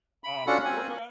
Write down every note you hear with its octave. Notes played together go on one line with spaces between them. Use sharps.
B5
C#4 D4 F4 F#4 A4 F#5
C4 G#5